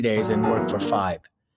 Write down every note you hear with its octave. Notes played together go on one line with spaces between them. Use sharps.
A#2 F#3
D#2 F#3
A1 F#2 A2 G#4 A5
E3 F#3 A#3 B3 E4
G2
D3 A#3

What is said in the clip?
days and work for five